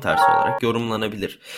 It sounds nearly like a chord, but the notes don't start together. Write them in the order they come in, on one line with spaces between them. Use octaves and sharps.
G5 A4 A#4 C#5